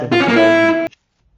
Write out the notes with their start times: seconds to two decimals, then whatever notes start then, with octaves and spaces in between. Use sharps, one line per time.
0.12 F4
0.20 C#4
0.28 A#3
0.36 E4